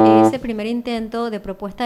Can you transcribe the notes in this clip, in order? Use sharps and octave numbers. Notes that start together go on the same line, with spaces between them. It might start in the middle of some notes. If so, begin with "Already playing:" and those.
Already playing: A2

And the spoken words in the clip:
ese primer intento de propuesta